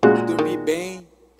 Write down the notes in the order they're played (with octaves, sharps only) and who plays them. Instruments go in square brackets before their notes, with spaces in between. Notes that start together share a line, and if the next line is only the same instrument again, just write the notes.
[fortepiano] A#2 G#3 F#4 [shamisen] C#3
[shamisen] D#3